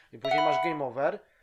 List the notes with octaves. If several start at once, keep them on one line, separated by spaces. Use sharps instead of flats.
E5
F#5
B5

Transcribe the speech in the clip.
i później masz game over